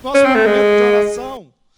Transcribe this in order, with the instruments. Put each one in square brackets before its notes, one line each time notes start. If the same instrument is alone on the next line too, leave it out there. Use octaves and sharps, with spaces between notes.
[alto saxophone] C#4
C4
A3
G#3